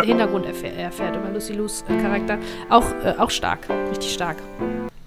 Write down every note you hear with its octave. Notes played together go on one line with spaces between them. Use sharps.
F3 C4 G4 C5
A3 E4 A4 D5
A2 F3 A3
B3 E4 G4
G3 D4 G4 C5
A2 F3 B3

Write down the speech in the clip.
den Hintergrund erfähr, erfährt über Lucy Lus äh, Charakter. Auch, äh, auch stark, richtig stark.